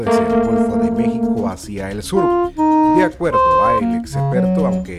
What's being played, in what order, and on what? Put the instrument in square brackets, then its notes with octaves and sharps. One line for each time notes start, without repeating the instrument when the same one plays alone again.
[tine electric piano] A3 A#3
[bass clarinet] F4
D#4
C5
A#3
C#3
F#3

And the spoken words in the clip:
desde el Golfo de México hacia el sur. De acuerdo a el experto, aunque